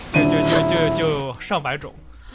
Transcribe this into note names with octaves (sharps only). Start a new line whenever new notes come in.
D#1 D4 E4 D#7